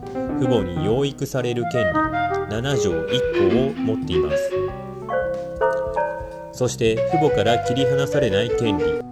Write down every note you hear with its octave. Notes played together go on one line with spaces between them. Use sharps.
G4
C4
D3
C4
B4
D#3
F5
D#5
D#4
F5
G4
G#4
B4
B4
F4
A#3
C4
F#4
C#5
F#4
C5 D5 F5 C#6
A4 C5 E5 A#5 D6 D#6
C#5 D5 A5 A#5
C#5
F#5
B4
F5
B4
B4
D5
B4
A4
D4
A#4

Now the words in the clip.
父母に養育される権利 7条1項を持っています。そして父母から切り離されない権利。